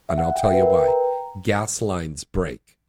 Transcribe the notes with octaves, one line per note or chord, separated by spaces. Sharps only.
E5
F#5
F#5
G5
E5
B4
A#4
B4
G5
A#5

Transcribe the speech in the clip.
And I'll tell you why. Gas lines break.